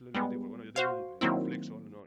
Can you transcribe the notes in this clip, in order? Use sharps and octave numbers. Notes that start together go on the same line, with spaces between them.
G3 G#3 B3
F#4 C5 F5
D#3 F#3 A#3 C4 E4